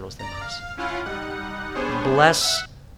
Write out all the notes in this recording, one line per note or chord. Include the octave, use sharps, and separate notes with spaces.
D5 A#5
F5
C#4 E4 F4 F5 F#5
G3 D#4 F#5
G3 B3 D4 G#4 C5 C#5
E5 F#5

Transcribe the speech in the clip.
los demás. Bless